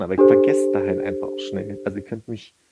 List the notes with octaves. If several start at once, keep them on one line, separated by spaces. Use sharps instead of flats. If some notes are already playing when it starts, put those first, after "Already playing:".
D4 G4 A4 C5